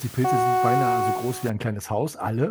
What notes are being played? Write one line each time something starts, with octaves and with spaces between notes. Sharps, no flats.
F#4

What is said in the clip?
Die Pilze sind beinahe so groß wie ein kleines Haus, alle.